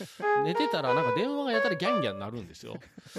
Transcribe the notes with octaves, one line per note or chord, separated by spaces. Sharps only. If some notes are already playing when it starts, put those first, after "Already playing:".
G#4
A#4
B4
C#5
D5